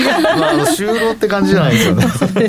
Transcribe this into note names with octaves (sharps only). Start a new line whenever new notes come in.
D4
F3
D#3
A3
F3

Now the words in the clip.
違う、まあ、就労って感じじゃないですよね。